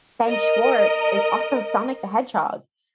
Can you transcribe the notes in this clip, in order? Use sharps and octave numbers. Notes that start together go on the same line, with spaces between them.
A#4 D#5